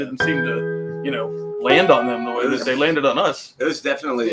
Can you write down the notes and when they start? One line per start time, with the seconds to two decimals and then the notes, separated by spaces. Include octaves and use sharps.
0.20 E3 G#4 B4 G6
1.70 F#4 F5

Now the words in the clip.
didn't seem to you know land on them the way that they landed on us It was definitely